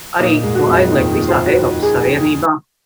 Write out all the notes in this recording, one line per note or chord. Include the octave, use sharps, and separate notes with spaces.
A#2 A#3 D#4
D#4
G#2 G#3
F#4
F2 F3
D#5
D#2 D#3 D#4
D#4
C5
F#4
D#5
G#4
G#4
D#4